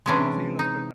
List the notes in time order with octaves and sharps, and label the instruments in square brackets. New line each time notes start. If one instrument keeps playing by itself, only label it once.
[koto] C3 E3 G#3 C#4 D4
D#4